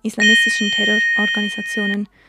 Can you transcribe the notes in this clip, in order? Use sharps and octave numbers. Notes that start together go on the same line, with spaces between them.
A#6 D#7 G7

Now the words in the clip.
islamistischen Terrororganisationen